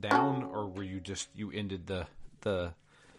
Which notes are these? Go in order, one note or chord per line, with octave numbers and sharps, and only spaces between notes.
C#4 F#4 A4